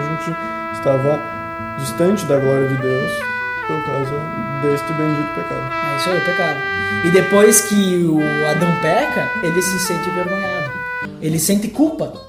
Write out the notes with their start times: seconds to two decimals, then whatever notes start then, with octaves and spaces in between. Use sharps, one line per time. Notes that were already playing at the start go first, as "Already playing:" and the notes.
Already playing: E4
0.31 E4
2.38 G4
2.80 D5
3.21 B4
3.63 A4
4.04 E4
5.69 E4
6.12 G4
6.53 G4
8.18 G4
8.60 A4
9.01 B4
9.43 B4
9.85 A4
10.26 D5
10.67 B4